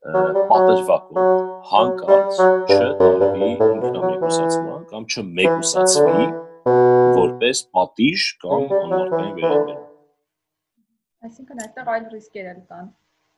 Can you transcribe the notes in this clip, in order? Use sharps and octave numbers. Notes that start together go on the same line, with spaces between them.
F#3
G3
F#3
F#3
F#3
G3
F#3
G2
F#2
G2
G2
A2
B2
F#3
E3
E3
F#3
D3
E3
B2
C#3
G3
F#3
E3
E3
D3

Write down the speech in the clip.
պատժվակով հանկարծ չտարվի ինքնամեկուսացման կամ չմեկուսացվի որպես պատիժ կամ անմարդկային վերաբերում։ Այսինքն այդտեղ այլ ռիսկեր են կան։